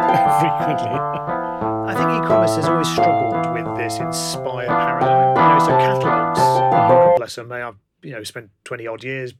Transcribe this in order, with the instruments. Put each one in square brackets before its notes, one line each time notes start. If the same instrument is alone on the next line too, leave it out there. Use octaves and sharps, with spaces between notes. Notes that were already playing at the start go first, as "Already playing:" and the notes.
Already playing: [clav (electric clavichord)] F3 B3 E4 [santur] F5 A5
[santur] G5
[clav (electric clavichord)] D3
F3 B3 E4
D3
F3 B3 E4
A2
E3 B3
[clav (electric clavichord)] A2 [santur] E5
[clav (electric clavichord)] E3 B3
[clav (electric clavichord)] A2 [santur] F5
[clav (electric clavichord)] E3 B3
A2
E3 B3
C3
E3 B3 D4 F4
[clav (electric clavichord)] C3 [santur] G5
[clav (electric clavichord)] E3 B3 D4 F4 [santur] B5
[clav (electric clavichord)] C3 [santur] A5
[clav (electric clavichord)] E3 B3 D4 F4
[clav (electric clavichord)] C3 [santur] A5
[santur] G5
[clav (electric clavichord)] E3 B3 D4 F4 [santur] F5
[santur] C5